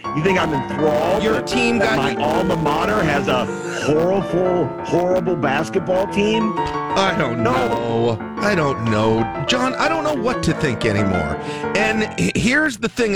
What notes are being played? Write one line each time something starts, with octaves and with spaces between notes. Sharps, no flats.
C#2 C#6
C#2
A#5
C#2
G1 A#5
G1
D5
D3
A1 D5
D3
F3
A#1 G4
A#1
G4
A#2
A2 G4
A1 A4
E3 A#4
A1 A4
D3 A4
G2 E5
G1 F4
G2 G4
D3 A4
F3 A#4
F3
A#1
E3 C#5
C#2
D5
C#3
E2 E5
F3
E2
F3
A#2
F3
A2
A2
A#1
E2
E3
E3
A#5
F3 C#6
D3 A#5
D3 C#6
E2 A#5
E3 E5
E3 E5
F3 E5
C#2 F5
C#3 A#5
D3
F3
D2
F1 C#6
F2
C#6
F1
E2 C#6
E2 A#5
E2 G5
F2 E5
D5
F3 C#5
D5
F3 E5
C#3 G5
C#3
F3
E3 C#5
A1
A#4
E3
E1 D5
D2 E5
E1 F5
D3
D3
D2 A#4
F1 G5
F1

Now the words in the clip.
You think I'm enthralled. Your that- team that got- my alma mater has a horrible, horrible basketball team. I don't know. I don't know, John. I don't know what to think anymore. And here's the thing.